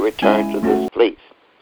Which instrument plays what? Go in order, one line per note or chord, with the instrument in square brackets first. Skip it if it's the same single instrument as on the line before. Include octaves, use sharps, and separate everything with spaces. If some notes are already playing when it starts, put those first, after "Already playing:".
[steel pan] G#3 C#4 E4 G#5
A3 C#4 F#4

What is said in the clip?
return to this place.